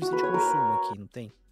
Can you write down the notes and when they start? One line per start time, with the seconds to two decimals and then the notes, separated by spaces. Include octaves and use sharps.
0.02 F#4
0.13 B4
0.23 C#5
0.34 A#4